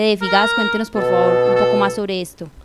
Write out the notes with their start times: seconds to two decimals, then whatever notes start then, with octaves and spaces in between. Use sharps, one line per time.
0.22 A#4
0.96 B2 A4
1.56 A4